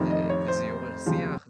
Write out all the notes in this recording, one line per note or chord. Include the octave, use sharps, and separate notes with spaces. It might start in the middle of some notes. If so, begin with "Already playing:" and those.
Already playing: F1 F2 C3 D#3
D#5
C#5
C5
F1 D#2 C#3 F3